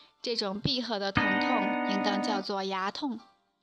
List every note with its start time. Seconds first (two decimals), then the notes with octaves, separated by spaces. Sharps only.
1.17 B3 D4 D#4 D#5